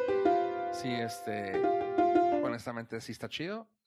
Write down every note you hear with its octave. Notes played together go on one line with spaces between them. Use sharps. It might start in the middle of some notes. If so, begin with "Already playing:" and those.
Already playing: B4 C5
G4
F4
G4
F4
G4
F4
F4
D4